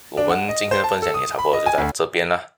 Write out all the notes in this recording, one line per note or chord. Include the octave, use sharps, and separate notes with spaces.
D4
F#5
D#5
C5
A5
A4
D#6
B5
D#5
G#5
D2